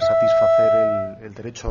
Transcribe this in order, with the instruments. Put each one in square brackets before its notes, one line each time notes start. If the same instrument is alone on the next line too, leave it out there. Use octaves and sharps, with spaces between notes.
[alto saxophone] E5